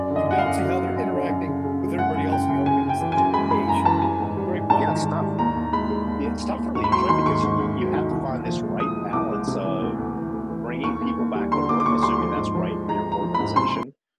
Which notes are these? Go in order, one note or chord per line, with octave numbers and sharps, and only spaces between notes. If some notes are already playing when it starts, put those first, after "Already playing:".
Already playing: F#2 D5
D3
D#5
F#2 F#5
F5
F#2
F#3
F#3
F#2
D3
F#2
C#3
C#3
G#3
F#2 F#5
F#2
C#3 G5
F#2
C#3 G#5
C#3
G5
E3
F#2 G#5
G#3 B5
F#2 B5
F#2 A#5
E3 A5
G3 G#5
G#2
G3
G#2
G#2 A5
D#3
G#2
G3
D#2 A#5
D#2
G#3 B5
G#3
D#2
D#2
D#2
D#2
G#2 C#6
B5
F#3 C6
D#3 C6
G#2 C#6
G#2
G#2
F#3
D#3
C2
A#2
F3
G#3
G#3 D#6
G#3
C2 D6
G#3
C3
E3
D2
D2
E3
D2
E3
E3
D#2 C#6
D#2
D#2
G3
D3 C6
D#2 D6
D6
D#2 C#6
G3 C6
F3
G#2
F3
G#3
G#3 A#5
G#3
A#5
F3
B5
G#2
C3 C6